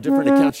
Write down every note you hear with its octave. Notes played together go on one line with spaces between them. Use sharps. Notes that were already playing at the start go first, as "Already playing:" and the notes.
C#4
C#4